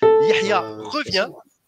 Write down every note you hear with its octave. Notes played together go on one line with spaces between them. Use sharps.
A4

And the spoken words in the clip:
Yahya bah, revient.